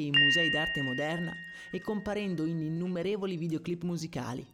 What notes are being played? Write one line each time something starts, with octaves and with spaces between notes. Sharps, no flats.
A#6 F7